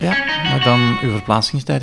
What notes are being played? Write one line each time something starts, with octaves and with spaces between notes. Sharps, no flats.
C#4
D#4
F#4
F#4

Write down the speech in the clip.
Ja, maar dan, uw verplaatsingstijd